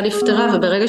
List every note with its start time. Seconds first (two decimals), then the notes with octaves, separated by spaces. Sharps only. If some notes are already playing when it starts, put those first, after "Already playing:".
0.13 G#4
0.22 B3
0.31 A3